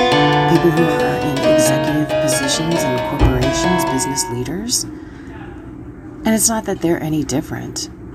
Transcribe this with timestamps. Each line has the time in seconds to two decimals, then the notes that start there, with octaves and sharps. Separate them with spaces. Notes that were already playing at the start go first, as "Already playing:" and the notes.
Already playing: B3 F4
0.12 D3
0.32 F#2
0.55 D3
0.77 B3
1.00 B3
1.21 F#2
1.36 E4
1.43 A#3 D#4
1.65 C#3
1.87 C#3
2.09 C#3 D#4
2.32 C#3 C#4
2.43 D4
2.54 A#3
2.71 E4
2.75 F#3 D#4
2.98 D#2
3.19 C#3
3.42 C#3 E4
3.64 F#3
3.87 F#3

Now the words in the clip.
people who are in executive positions in corporations, business leaders. And it's not that they're any different.